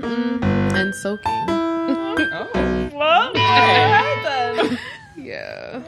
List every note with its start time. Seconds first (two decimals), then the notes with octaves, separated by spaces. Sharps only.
0.03 A#3
0.42 G1
0.74 G6
1.26 A5
1.48 E4
2.17 G6
2.54 B1
3.35 A4 B5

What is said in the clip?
hmm And soaking. Oh. Well, all right then. Yeah.